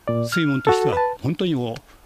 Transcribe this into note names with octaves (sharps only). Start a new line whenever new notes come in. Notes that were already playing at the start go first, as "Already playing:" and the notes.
A#2 D5
F6
F#4 A4
B4 A5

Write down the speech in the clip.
水門としては本当にもう